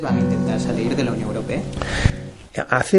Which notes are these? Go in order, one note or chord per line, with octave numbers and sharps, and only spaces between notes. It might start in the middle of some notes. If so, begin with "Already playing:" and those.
G2 C#3 F#3 B3